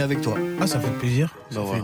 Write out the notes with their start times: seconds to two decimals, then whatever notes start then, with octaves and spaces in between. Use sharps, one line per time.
0.15 D#3
0.36 F3
0.58 D#3
0.71 D3
0.84 C3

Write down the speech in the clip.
avec toi. Ah ça fait plaisir, ça Bah fait voilà.